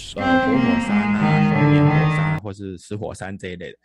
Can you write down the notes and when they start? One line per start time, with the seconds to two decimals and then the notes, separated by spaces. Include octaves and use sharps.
0.19 C4
0.54 A#3
0.87 G#3
1.21 D#3
1.53 D3
1.87 D#3